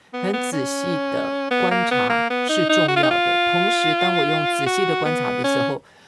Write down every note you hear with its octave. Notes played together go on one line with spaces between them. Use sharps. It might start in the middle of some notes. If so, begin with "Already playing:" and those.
B3
B3
C#4
B3
A#3
B3
A#3
B3
D#4
D#4
F#4
F4
D#4
F4
F#4
B3
C#4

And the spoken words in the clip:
很仔细的观察是重要的。同时，当我用仔细的观察的时候，